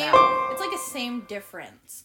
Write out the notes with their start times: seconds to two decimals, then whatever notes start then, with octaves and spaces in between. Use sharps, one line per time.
0.13 C5 D6